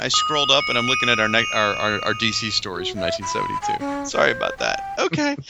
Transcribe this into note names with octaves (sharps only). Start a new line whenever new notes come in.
D#6
C#7
D#7
F7
F#4
E5
B5
G#5
C#4
C5
G5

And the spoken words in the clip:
I scrolled up and I'm looking at our ne- our, our our DC stories from 1972. Sorry about that. Okay.